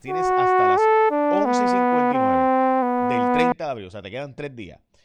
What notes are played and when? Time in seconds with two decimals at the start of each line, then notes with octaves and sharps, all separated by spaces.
0.08 F#4
0.78 A4
1.11 D4
1.45 B3
2.14 C4
2.83 B3